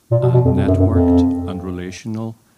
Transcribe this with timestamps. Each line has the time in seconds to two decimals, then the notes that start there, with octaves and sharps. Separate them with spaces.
0.11 A#2
0.23 B2
0.34 B2
0.45 F2
0.57 F2
0.68 F#2
0.79 F#2
0.90 F2